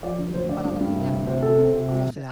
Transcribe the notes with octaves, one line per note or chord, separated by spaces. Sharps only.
F3 D5
D3
D2 C5
D3 D5
G2
G2
C3
D2
C3 C5
C3 A4
C4
C3
C3